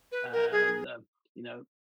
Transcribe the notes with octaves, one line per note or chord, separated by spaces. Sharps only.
B4
A#4
G#4